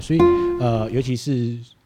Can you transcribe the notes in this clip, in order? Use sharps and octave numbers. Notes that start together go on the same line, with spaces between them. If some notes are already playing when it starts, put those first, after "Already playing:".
F4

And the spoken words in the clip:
所以，呃，尤其是